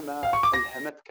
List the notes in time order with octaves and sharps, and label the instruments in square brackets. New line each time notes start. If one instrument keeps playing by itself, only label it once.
[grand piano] F5
C#6
D6
A#6